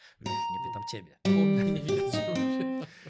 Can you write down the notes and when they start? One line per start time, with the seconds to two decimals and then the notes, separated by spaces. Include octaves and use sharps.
0.26 A#5
1.25 G3
1.88 G4
2.13 D#4
2.35 C4